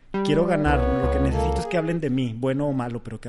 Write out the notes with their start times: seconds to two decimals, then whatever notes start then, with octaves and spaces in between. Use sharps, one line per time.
0.14 G3
0.66 C2 B3 C#5
1.03 C#2
1.33 A#3 A4
1.65 G#4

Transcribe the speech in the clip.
quiero ganar, lo que necesito es que hablen de mí, bueno o malo, pero que